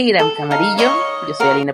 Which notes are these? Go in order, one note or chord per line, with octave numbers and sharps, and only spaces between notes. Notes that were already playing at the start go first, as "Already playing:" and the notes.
A4
D#4 F5
C#5 D#5 E5 C#6
F#4 A#4 F5